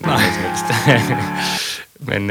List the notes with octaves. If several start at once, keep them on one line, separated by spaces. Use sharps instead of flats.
G#2 F3 A5
G#5
G5
G#5
D2 D3 F#3 A5
G#5
G#5